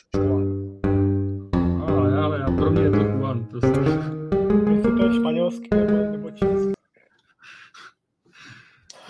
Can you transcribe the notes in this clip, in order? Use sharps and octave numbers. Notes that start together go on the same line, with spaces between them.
G2
G2
F2
G2
F2
G2
G2
G#2
C3
C#3
D#3
G3
G#3
G#3
A#3
A#3
G#3
G#3
G3